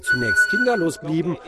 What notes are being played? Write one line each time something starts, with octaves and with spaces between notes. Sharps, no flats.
F#6